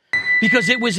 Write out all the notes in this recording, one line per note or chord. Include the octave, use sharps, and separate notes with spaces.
B6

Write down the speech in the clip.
Because it was